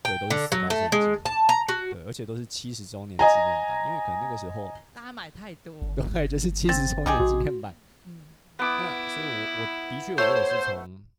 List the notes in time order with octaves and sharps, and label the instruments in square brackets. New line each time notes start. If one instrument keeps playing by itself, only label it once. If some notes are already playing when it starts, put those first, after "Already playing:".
[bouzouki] G5
D3
F#3
A3
G#3
A5
A#5
F#4
[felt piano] D#5 G#5 A#5
[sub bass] G1
[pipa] C4 [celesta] A6
[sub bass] A#1 [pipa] D#4 G4 G#4
[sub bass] A#1 [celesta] F#4
[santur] B3 D6 [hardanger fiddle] E4
[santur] A3 [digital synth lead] C5 [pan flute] C#5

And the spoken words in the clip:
对，都是思高圣经。对，而且都是七十周年纪念版，因为可能那个时候大家买太多， 对，就是七十周年纪念版。嗯，那所以，我我的确，我也是从。